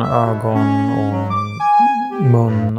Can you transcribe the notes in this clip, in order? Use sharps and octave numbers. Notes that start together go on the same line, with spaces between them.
E5
B2
C#4
F#3
D6
G#5
G4
G2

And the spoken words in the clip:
ögon och mun